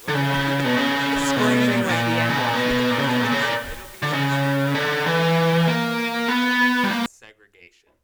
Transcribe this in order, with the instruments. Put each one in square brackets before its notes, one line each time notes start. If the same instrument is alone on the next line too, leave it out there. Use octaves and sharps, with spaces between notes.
[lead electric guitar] D3
C#3
B2
C#3
B2
A#2
A#2
C#3
B2
A#2
B2
A#2
C#3
B2
A#2
C#3
A#2
D3
C#3
D3
E3
A#3
B3
G3
A#3